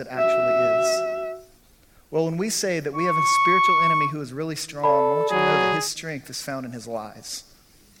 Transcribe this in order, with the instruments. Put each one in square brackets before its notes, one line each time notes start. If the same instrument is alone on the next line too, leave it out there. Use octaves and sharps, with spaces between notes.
[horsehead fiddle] F#4 E5
[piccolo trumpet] C#6
[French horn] A4 [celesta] D5 A5 B5
[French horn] F#3 [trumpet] G#4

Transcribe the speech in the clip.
it actually is. Well, when we say that we have a spiritual enemy who is really strong, I want you to know that his strength is found in his lies.